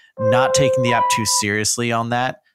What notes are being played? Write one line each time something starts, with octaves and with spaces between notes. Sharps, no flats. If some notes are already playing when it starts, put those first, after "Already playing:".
C5
B5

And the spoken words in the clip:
not taking the app too seriously on that.